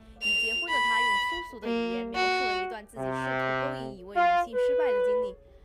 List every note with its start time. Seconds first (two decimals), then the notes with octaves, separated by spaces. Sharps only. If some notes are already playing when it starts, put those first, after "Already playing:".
0.23 F7
0.69 B5
1.64 A#3
2.15 F#4
2.97 C3
4.15 F4
4.54 B4